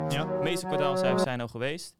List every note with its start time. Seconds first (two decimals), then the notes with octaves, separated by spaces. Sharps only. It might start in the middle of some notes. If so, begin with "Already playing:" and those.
Already playing: D#2
0.20 F#3
0.62 F#3
1.06 G#3